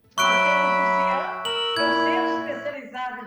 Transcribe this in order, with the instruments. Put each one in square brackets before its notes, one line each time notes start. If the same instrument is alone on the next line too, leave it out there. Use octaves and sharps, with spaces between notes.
[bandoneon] F#3 E5 B5 [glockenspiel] C#6 F#6 D7
[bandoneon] A#4 E6 [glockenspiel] F#7
[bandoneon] A#2 E4 [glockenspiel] G#6